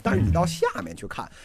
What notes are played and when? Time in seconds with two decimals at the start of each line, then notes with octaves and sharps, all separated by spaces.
0.06 G3
0.13 F#2
0.19 G#2
0.26 E2
0.32 E3